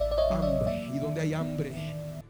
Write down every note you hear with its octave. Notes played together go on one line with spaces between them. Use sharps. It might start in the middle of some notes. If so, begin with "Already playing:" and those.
Already playing: A1 D5 E5
D5
C#5 D#5
F#3
D5 E5
A#3 D5 E5
D#3
B3
D#3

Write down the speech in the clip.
hambre. Y donde hay hambre,